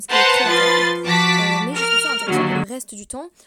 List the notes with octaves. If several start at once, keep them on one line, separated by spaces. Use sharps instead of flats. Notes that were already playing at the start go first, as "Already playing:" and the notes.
B4 C5 F#5 A5 A#5 C6
F3 B4 C6 A6
F3 F#4 A5 D6 B6
A#4 F6
D#2 D3 F#3